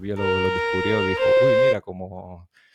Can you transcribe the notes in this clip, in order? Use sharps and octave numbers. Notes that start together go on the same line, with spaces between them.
A#4
C5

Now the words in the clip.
biólogo que los descubrió dijo, uy, mira, como,